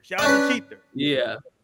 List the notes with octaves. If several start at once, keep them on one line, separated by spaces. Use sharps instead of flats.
C#4 D4 B4 D5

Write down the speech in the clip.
Shout out to shETHER. yeah,